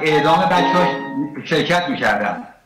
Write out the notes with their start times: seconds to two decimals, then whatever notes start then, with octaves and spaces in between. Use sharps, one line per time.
0.10 G#5
0.54 C#4 E4 G#4 A#5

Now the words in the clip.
اعدام بچه ها شرکت می‌کردن